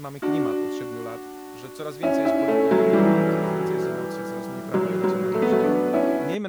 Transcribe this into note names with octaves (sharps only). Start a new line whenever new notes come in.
D4 F#4
C#4 E4
C#4 E4
A3 C#4
F#3 A3
E3 G3
F#3
F#3
A3
B3
F#3 A3
B3 D4
C#4 E4